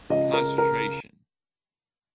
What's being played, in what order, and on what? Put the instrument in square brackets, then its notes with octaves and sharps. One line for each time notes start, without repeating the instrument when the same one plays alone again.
[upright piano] C#2 C#3 D#5
A#4
A#4